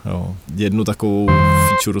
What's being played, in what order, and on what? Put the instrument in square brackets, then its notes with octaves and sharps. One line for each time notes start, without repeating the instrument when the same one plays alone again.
[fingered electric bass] F2 D#3 G3 [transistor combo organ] C5